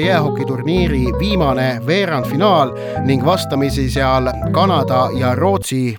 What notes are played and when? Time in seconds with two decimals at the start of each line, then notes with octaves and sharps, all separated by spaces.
0.02 A#2 G3 B3 A#4
0.11 G#4
0.19 G4
0.28 G#4
0.40 A#4
0.76 C#2 C#3 G3 A#3 A#4
1.06 C#5
1.13 B4
1.31 C#5
1.41 B4
1.49 B2 A#3 C#5
2.18 D#5
2.22 A#2 G#3 B3 C#5
2.31 G#4
2.41 B4
2.50 C#5
2.59 D#5
2.96 G2 D#3 G#3 B3 G5
3.32 E5
3.69 C#2 B2 G#3
3.96 E5
4.06 G5
4.42 G#2 E3 G3 E5
4.54 C#5
4.67 B4
4.79 A#4
4.91 C#5
5.04 B4
5.15 G2 G3 B3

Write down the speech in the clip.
jäähokiturniiri viimane veerandfinaal ning vastamisi seal Kanada ja Rootsi